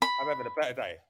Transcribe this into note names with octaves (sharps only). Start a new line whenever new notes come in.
B5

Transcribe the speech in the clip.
I'm having a better day.